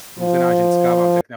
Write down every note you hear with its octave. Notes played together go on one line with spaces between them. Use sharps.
F3